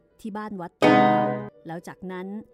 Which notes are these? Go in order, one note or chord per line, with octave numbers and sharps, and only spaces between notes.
C3 G#3 B3 D#4 D#5 C#7